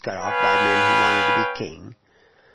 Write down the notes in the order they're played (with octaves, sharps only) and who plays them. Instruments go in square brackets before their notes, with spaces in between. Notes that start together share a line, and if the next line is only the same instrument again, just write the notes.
[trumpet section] B3 B4 C#5 F5 G5 G#5